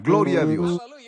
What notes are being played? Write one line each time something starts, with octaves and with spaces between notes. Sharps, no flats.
D#3
C#3
D#3
F3